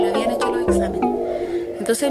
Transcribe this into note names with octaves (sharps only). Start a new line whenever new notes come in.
A3 C#4 F#4 C5 C#6
F4 B4 G5 A5 B5 D6
C2 F2 G3 F4 B4
B3 F#5 G#5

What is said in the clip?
le habían hecho los exámenes. Entonces